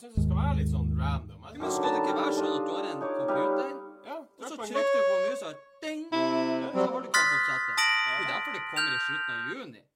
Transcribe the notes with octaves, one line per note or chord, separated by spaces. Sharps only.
D#2 G#2
F#2 D3 D#3 F#3
B4 A5 A#5
G3
D4 F4 D#5 A5
D#4 C#5 D6
G3 D#4 B4 F5
C#5
C3 E4
F#3 G3 C4
C6 D#6 F6 F#6 A6 B6
A5 D#6 A#6 D7 F#7
F6 G6 F7